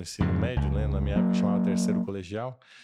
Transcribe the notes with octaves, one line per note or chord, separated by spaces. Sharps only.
F2 G#2 C#3
C#2
F#3 A#3